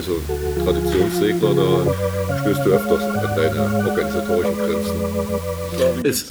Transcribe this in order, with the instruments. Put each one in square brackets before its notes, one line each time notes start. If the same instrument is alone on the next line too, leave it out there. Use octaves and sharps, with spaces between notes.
[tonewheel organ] D2
F#4 A4
F3 F4 G#4
F3 F4
C#3 F4 G#4
F#2 B4 D5
C#3 C#5 F5
G#3 C#5 F5
G#2 D5 F#5
C#5 F5
G#3 C#5 F5
D5 F#5
G#3 C#5 F5
G#3 B4 D5
F2
F2
F3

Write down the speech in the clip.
so einem Traditionssegler, da stößt du öfters an deine organisatorischen Grenzen. Klar, Es,